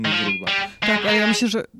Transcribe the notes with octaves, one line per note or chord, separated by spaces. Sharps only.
D#3
F3
G3
G#3
A#3
G#3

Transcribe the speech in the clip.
innych źródłach. Tak, ale ja myślę, że